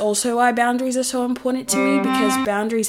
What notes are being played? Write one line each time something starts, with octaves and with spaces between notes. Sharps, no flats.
G3
C4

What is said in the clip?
also why boundaries are so important to me because boundaries